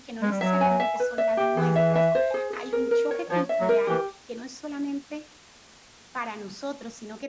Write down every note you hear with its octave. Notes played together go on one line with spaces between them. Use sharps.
G#3
G3
F#3 E5
G#5
E5
B4
E5
G4
E3 G#4
E5
E5
C5
G#4
G#4
A#4
A#4
C#5
F3 C#5
E5
F#3
A#4
E3 G4